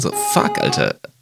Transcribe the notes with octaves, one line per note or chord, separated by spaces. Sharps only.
G#4
G#4
F#4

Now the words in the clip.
So, fuck, Alter.